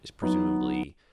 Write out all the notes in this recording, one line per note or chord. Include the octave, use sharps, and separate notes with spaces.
F#3 B3 D#4 F#4